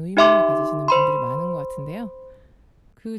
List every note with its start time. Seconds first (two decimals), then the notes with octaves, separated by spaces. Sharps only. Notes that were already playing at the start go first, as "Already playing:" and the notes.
0.17 D#4 G4 E5 C6 D6
0.88 C5 B5 C6